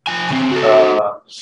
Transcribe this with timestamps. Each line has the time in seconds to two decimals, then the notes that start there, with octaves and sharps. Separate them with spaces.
0.07 F3 G#5
0.30 C#3 C4
0.51 F#4 A4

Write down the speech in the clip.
uh,